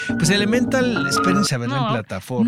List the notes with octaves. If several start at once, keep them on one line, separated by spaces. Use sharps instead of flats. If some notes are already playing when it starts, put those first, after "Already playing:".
Already playing: F#6
A#1
F#3
A#2
A#1
A#1
F#3
C#3 F6
F1
D#6
C#3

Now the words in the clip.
Pues Elemental, espérense a verla en plataformas.